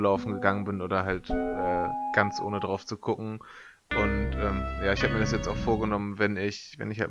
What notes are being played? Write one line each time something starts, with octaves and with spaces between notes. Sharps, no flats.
B3
C4 A4 D#5 F#5
G#5
C2 D4 A#4
E5
E1 C#2 A2 B3 C4 D#4 C#5 D#5
B1 G#2